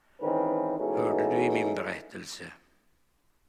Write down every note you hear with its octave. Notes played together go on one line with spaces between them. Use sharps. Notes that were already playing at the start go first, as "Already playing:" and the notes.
G#2 D#3 E3 C4 C#4 B4
B2 E3 G#3 A3 C#4 D#4